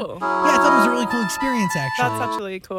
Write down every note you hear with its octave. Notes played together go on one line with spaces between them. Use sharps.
F#3 C#4 E4 G#4
C#5
D#5
A5
B5
A5
A3 E4